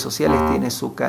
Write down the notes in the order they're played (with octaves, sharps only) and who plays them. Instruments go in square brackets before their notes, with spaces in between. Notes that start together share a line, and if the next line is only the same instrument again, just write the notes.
[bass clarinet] D#2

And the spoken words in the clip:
sociales tiene su,